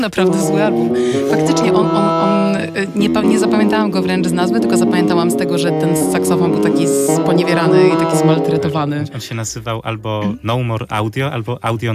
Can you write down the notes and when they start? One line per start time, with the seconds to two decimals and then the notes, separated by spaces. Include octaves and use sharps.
0.17 F#3
0.30 E3
0.42 D#3
0.65 A#2
0.89 B2
1.13 C#3
1.30 D#3
1.47 E3
1.65 F#3
1.82 E3
2.99 E2
3.23 F#2
3.31 B2
3.40 A#2
3.58 G#2
3.93 F#2
4.16 E2
4.39 A#2
4.58 G#2
4.62 A#2
4.86 G#2
4.98 G#2
5.09 A#2
5.33 C#3
5.68 D#3
6.02 F#2
6.26 F#2
6.49 G#2
6.72 C#3
7.08 D#3
7.16 E3
7.24 D#3
7.35 F#3
7.43 E3
7.66 F#3
7.89 E3
8.12 D#3
8.36 C#3